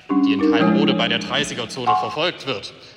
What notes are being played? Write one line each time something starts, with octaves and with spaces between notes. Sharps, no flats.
G3 C#4 D4 G4
D4 D#4 A#4
F3 G#3 E4 C#5 G#5
F#5 G#5 C6 C#6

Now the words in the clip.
die in Keimrode bei der 30er-Zone verfolgt wird.